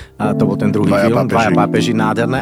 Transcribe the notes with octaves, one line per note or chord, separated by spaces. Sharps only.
D3 A3 C4
E3 B3 D4 F4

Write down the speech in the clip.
A to bol ten druhý Dvaja film, pápeži. Dvaja pápeži, nádherné.